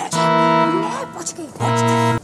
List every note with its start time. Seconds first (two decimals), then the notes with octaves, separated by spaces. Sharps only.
0.13 E3 A#3 E4
1.60 A#2 A#3 E4